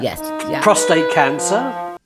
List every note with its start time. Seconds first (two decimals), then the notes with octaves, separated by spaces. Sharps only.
0.18 D#4
0.75 B4
1.36 F3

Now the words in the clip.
Yes. Yeah. Prostate cancer.